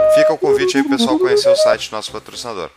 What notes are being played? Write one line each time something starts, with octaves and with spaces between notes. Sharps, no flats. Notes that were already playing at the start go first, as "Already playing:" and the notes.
Already playing: D#5
F#4
G#4
F#4
C#4
D#4
C#4
A#3
D#4
F#4
G#4
C#5
D#5